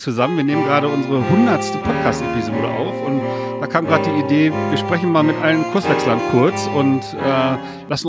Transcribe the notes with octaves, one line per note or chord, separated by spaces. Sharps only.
G#4
A#2 G3 G4
F4
G#2 F3 G4
D#2 C#3 G3
F4
A#2 G3 C#4
C4
A#2 G3
G#2 D#3 G3 C#4
C#4
G#2 G3 F4
G4
A#2 F3 D#4
F4
F2 D#3 G3 G#4
F4
G#2 G3 G4
F2 C#3 G3 G#4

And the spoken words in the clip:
zusammen. Wir nehmen gerade unsere hundertste Podcast-Episode auf und da kam gerade die Idee, wir sprechen mal mit allen Kurswechslern kurz und äh, lassen